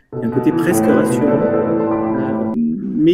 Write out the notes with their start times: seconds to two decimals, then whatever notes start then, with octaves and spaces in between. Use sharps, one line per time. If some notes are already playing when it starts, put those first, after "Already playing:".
0.12 B2 A4
0.32 B2
0.51 E3
0.71 A2
0.84 C5
0.89 B2 B4
1.09 B2
1.21 D5
1.28 E3 A4 C5
1.40 B4 D5
1.47 A2
1.54 A4 C5
1.66 E3 B4 D5
1.79 A5 C6
1.86 A2
1.91 B5 D6
2.05 E3 G5 B5
2.23 A2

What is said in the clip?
un côté presque rassurant. Euh, mais